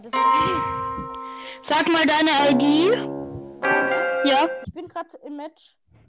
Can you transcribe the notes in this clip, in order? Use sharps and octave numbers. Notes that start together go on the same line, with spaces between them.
C4 A#4
C#2
B2 C#4 G4 C5
F5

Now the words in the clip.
Das ist ein Lied. sag mal deine ID. Meine, Ja, ich bin gerade im Match.